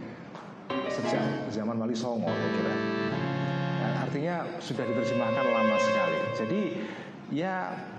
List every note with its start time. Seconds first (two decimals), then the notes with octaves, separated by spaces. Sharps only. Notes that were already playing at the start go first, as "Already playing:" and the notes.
0.70 C4 C#4 G4 C#5 F5 C6
0.84 G4 D5 D#5
1.03 A#3 F4 G#4 E5 F#5 G#5
1.14 C#3 A3 C#4 D#4
2.27 A2 G3 A3 E4
3.11 C#3 F3
4.77 C5 C#5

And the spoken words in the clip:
sejak zaman Wali Songo saya kira. Ya, artinya sudah diterjemahkan lama sekali. Jadi ya